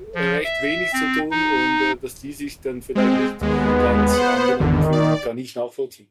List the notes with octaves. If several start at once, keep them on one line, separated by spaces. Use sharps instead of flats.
F3
E5
C4
D#4
G#3 C4
D#2 G#3 B3
C5 F#5
G#1 E2 D3 D#3
D5